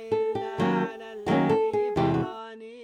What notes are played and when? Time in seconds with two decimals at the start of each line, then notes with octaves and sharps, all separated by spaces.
0.12 A4
0.35 G4
0.58 D#3 F#3 A#3 C#4
1.26 D#3 F#3 A#3 C#4 F#4
1.49 A4
1.73 G#4
1.96 E2 C3 E3 G#3 G4
2.14 F#4